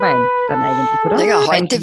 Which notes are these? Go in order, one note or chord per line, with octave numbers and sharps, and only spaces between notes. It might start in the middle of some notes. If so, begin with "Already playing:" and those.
Already playing: B4
A4
G#4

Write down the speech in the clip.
Wein dann eigentlich, oder? Naja, heute